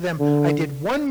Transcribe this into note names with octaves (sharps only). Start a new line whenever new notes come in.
D3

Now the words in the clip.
them, I did one